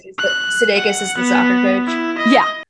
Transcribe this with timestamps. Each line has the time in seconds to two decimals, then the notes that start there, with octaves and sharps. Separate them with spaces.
0.18 F#6
0.75 F#5
1.18 B3
1.87 E4
2.18 D#5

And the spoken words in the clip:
is the, Sudeikis is the soccer coach? Yeah